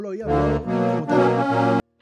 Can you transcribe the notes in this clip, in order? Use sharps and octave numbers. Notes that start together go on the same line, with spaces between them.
D2 D3 A#3
B2 F#3 A#3
B2 F#3 A#3 D4
C#4
C#4
A#2 F#3 A#3